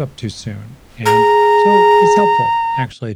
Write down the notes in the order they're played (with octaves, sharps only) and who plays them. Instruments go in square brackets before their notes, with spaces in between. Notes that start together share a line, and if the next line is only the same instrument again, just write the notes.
[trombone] G#4 [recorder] A#5